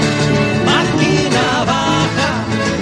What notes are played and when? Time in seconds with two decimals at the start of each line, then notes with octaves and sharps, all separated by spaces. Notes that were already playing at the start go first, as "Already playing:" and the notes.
Already playing: G#3
0.30 G#3
0.61 F3
0.93 D#3
1.24 C3
1.87 D#3